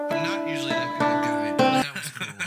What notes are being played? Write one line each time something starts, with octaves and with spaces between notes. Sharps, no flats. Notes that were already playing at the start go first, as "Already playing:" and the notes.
Already playing: D4
E4
E4
D4
C4